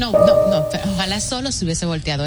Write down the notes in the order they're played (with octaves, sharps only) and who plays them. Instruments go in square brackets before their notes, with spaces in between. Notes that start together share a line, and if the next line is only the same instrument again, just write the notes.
[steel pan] D5 D#5